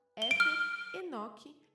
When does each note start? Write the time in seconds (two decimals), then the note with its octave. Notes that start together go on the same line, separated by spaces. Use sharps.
0.22 G7
0.31 D7
0.40 F6